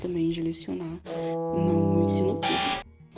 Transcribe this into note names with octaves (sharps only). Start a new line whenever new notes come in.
E3
G2
C#4 G4